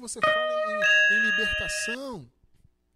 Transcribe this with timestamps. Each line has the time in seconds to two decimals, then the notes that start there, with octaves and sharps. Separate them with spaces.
0.23 D#5
0.82 G#6 E7 F7